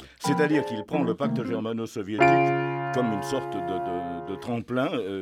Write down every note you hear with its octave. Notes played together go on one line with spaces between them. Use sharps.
F3 B3 A#4 G5 B5
G#4 C5 D5 A5
F3 C#4 E4 A4 D#5
C3 D#3 A3 A#3
F#3 C4
C#3 F4 D7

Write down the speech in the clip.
C'est-à-dire qu'il prend le pacte germano-soviétique comme une sorte de, tremplin,